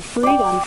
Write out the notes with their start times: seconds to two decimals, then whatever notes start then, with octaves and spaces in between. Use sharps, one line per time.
0.23 D5
0.27 G5
0.30 D6